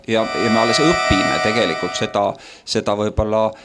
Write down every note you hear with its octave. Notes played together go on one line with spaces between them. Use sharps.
D#5 E5 F#5 D6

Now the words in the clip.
Ja, ja me alles õpime tegelikult seda, seda võib-olla